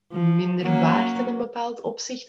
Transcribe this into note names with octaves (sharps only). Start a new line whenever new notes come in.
F3
F#3 A#3 C#4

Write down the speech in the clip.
minder waard in een bepaald opzicht.